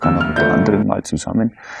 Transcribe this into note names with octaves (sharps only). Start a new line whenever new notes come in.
D#2 E6
F6
D3 F3 A3 G6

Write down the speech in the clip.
kann auch mit der anderen mal zusammen.